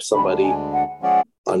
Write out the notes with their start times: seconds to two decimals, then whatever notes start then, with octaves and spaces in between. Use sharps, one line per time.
0.12 D2 D3 G#3 D4 B5
0.42 G#5
0.72 F#5
1.01 F3 G#3 C#4 G#4 D5 F#5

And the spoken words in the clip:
somebody on